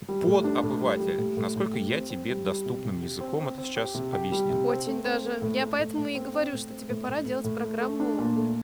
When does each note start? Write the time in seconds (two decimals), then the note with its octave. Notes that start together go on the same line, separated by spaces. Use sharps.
0.09 G3
0.27 A2
0.44 D4
0.63 A2
0.82 G3
1.00 G3
1.18 A2
1.37 A2
1.56 A2
1.73 G4
1.92 C4
2.10 C4
2.29 G3
2.47 G3
2.66 C3
2.85 C3
3.02 G4
3.21 C4
3.39 C4
3.58 C4
3.76 G4
3.95 C3
4.13 G4
4.32 G3
4.50 C3
4.68 C4
4.87 A3
5.04 C4
5.23 A3
5.42 A2
5.61 A3
5.79 A2
5.97 A2
6.15 C4
6.34 C4
6.53 A2
6.71 C4
6.89 A2
7.07 A2
7.26 A2
7.44 A2
7.63 A3
7.81 A3
8.00 D4
8.19 A#2
8.36 A3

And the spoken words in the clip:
подобыватель, насколько я тебе доступным языком это сейчас объяснил? Очень даже. Я поэтому и говорю, что тебе пора делать программу